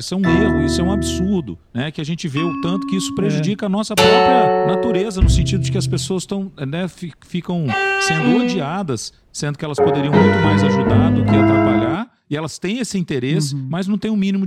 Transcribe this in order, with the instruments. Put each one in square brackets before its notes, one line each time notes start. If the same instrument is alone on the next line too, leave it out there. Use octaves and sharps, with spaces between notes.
[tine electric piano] D#2 B2 E4 E5 A6
[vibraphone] C#4
[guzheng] F#3 A4 F#5
[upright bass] E2 C3
[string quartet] G4
B3
[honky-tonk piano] F#2 [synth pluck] G#4 F5
[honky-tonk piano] G2 A#4 [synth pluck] F4 G#4 G#5 [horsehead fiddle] B4
[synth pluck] G#2
[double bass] G#1 [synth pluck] B2 A3 D4 [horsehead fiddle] B3
[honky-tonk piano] G#2 [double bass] E4 [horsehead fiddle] F5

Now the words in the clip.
Isso é um erro, isso é um absurdo, né? Que a gente vê o tanto que isso prejudica a nossa própria natureza, no sentido de que as pessoas estão, né, fi- ficam sendo odiadas sendo que elas poderiam muito mais ajudar do que atrapalhar, e elas têm esse interesse, mas não têm um mínimo